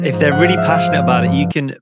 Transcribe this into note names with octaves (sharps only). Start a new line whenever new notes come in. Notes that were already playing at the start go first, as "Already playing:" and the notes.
Already playing: F3
G#2
G#2 F#5
F5
F3
E5
F3 F5
G#2
G2
G2